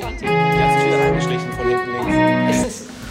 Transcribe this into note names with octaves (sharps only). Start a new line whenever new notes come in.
C#3 E3 G#4
F#4
F#4
B2 F#3 D#4